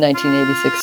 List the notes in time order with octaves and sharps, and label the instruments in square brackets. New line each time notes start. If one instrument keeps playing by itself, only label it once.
[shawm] F4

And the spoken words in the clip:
1986,